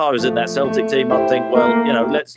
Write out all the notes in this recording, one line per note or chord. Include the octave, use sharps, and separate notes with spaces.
F3 A3
A3
E4 G4 C5
A3 A#3
E4 G4